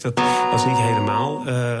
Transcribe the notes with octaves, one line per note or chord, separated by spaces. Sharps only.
F#3 B3 A#5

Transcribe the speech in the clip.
Dat was niet helemaal